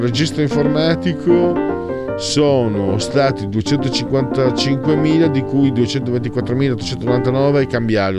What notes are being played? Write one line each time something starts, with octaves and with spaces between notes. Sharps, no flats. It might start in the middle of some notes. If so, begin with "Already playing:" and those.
Already playing: C4
G2
D3
F2 A#3
C4
D3
C4
F2
D3
G2 A#3 D4
C4 F4
D3
D4 G4
F2 F4 A#4
C3 G4 C5
G2 A#4 D5
D3
G2
A#4
D3
G4 C5
F2 C4 F4
A#4 D5
C3
G4 C5
F2 D4 G4
D3
G2 D4 G4
C4 F4
D3
A#3 D4
F2 C4
A#3 D4
C3
C4 F4
G2 A#3 D4
C4 F4
D3
C4
G2 A#3 D4
G4
C4 F4
D3
D4 G4
G2 D4 G4
D3
G2
D3
G2
D3
G2
D3
F2
D3
D4 G4
G2
D3
F2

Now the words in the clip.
registro informatico sono stati 255.000 di cui 224.899 ai cambiali